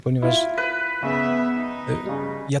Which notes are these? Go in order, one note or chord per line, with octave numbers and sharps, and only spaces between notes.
E4 F4
B4
C#3 B3 E5
D#4
C#3 G3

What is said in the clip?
ponieważ y, ja